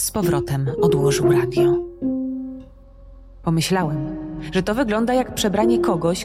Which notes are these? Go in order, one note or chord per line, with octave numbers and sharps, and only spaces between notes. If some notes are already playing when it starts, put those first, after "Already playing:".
F4
A#4
G#4
F#4
G#4
F#4
F4
F#4
F4
C4
D#4
F4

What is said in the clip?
z powrotem odłożył radio. Pomyślałem, że to wygląda jak przebranie kogoś,